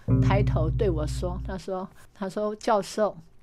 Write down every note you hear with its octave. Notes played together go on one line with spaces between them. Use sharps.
A#1 C3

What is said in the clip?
抬头对我说：“他说，他说，教授，